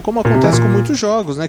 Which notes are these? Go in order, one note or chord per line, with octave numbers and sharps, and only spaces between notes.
A#2
C3
E3
A#2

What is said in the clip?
como acontece com muitos jogos, né?